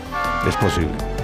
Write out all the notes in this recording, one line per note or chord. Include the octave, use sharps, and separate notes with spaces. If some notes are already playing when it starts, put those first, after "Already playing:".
D4 D5 F5 A5 C#6
C4 D#4 G#4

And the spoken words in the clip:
Es posible.